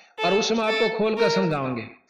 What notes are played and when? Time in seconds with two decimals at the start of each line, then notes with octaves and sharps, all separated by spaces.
0.18 A4
0.67 A4
1.17 A#4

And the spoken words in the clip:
और उसमें आपको खोल कर समझाओगे